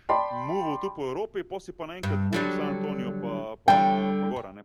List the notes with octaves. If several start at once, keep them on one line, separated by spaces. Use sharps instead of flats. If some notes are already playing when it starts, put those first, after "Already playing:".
D5 G5 A5 B5 C6
G2
D3 F#3 G3
D3 G3 G5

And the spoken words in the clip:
muvil tu po Evropi, pa si pa naenkrat bum, San Antonijo, pa, pa, pa gora. Ne?